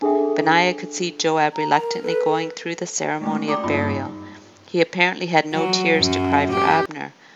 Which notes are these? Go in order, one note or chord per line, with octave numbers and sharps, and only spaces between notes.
D4 G#4 A4 E5 G5
A#5
A#4
A4 B4
G#3 A3 C#4
D#4 D5 G5 A#5 D6
G2 G3 A#3 F4
F#3
F#2
G4